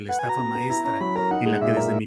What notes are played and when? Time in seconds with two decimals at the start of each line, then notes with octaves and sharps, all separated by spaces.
0.09 B4 F#5
0.19 G#5
0.24 F#4
0.29 A#5
0.39 B3
0.55 B3
0.70 E4 A#5
0.85 C#4 A#5
1.01 F#3 B5
1.16 A#4 A#5
1.31 D#4 F#5
1.46 G#3
1.61 A#2 E5
1.77 A#4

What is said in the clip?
la estafa maestra, en la que desde mi